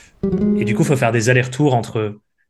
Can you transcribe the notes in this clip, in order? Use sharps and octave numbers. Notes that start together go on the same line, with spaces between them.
G3
F#3
G#3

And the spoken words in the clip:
Et du coup, il faut faire des allers-retours entre